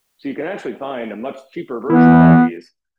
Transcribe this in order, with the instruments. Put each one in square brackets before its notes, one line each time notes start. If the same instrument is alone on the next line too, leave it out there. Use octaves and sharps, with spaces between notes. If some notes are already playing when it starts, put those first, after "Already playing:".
[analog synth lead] E3 [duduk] B3